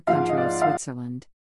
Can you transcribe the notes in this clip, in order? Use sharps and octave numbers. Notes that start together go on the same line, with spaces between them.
G#2 F3 F5
D#5
D5
F5